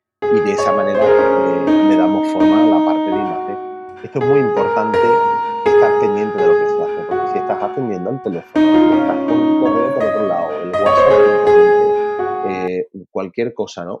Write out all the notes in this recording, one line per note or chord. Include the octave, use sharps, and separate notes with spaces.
G#4
C#5
C5
G#4
A#4
C#4
D#4
D#4
F#4
G#4
A#4
A#4
G#4
G#4
F#4
D#4
F4
C#4
D#4
C#5
D#5
D#5
C#5
C5
G#4
G#4
F#4